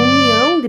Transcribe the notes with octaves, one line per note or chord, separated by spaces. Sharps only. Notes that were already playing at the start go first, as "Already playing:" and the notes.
Already playing: G2 D3 F#3 A#3 D5